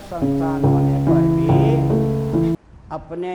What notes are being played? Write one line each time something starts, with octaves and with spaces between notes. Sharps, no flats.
C#3
C#2
E3
C#2
A3
E3